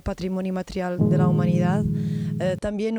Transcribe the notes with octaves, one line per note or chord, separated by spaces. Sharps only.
G2 A#2 D#3 F3 G#3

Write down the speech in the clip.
patrimônio material da humanidade. Ah, também